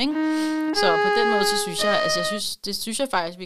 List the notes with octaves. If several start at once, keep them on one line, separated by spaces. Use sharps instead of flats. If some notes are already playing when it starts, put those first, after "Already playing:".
D#4
G#4
D#5